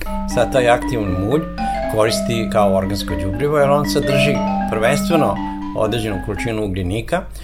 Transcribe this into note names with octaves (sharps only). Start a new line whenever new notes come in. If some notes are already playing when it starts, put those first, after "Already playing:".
G3 A5
D4 G5
D4
D4
F3
F3
A3 G5
E5
C4 F5
G3 E5
G3
G3
D4
C5
D4 D5
B3
G3
D4
D5
G3 E5
F5
G3 A5
G5
B3
G3
A3 G5
D4 A5
D4 B5
A3
C4
C4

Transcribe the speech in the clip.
sad taj aktivan mulj koristi kao organsko đubrivo, jer on sadrži prvenstveno određenu količinu ugljenika,